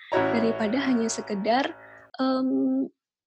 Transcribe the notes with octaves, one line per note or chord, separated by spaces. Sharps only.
A1 E4 F#4 C#5 A#5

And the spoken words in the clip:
daripada hanya sekedar um,